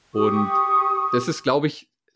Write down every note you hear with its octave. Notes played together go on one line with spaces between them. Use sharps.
G4 C#6 D#6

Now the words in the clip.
Und das ist, glaube ich,